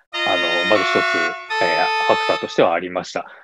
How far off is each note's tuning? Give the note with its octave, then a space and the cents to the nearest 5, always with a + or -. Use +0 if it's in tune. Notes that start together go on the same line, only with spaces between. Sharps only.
F4 -20 D#5 -15 A#5 -20
F#4 -30 E5 +40 C#6 +40
A4 +0 A5 +0 D#6 +0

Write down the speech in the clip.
あの、まず一つ、えーファクターとしてはありました。